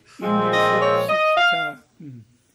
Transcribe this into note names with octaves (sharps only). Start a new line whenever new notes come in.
A#2 F3 G#3 C4
D#5
C#5
D#5
F5